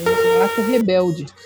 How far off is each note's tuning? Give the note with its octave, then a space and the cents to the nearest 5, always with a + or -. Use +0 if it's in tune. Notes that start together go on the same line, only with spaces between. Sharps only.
A#4 -35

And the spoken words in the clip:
um ato rebelde